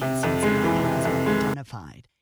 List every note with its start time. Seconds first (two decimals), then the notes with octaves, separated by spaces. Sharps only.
0.01 C3
0.23 F2
0.43 G#3
0.63 E3
0.84 C3
1.05 F2
1.26 G#3